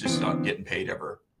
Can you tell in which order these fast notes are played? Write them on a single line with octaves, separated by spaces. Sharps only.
C4 E3 B3 D3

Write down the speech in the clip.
just not getting paid ever,